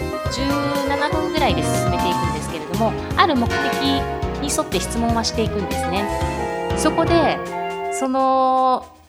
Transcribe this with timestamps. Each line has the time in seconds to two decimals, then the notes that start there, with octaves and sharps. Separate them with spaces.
0.23 B4 C#5
1.05 F4
1.47 B2 D4 F4 D#5 D#6
1.90 F#2 B3 A5 C#6
3.50 C#3 F#3 F4 F#4 A#4
5.60 C4
5.97 E4 F#5 A5 A#6 B6
6.37 F3 A#4 G#5
7.07 C#6 G#6
7.48 G4 F5 A5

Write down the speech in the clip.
17分ぐらいで進めていくんですけれどもある目的に 沿って質問はしていくんですね。そこでその